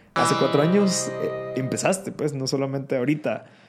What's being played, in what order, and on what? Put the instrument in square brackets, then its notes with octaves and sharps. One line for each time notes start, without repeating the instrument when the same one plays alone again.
[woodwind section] C3 D#5 [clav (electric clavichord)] E3 [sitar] G3 C4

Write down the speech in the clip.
hace cuatro años eh, empezaste, pues, no solamente ahorita